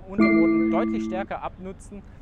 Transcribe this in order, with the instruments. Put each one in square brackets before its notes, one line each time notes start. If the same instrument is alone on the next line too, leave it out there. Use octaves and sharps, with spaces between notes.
[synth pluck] A3 E4 D6 C7